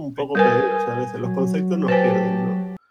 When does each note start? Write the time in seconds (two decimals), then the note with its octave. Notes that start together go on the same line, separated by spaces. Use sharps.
0.35 G3 A#4 B4 D#5 G#5
1.23 F#3
1.88 G4 B4 C5 G#5 A5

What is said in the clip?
un poco perdidos a veces. Los conceptos nos pierden, ¿no?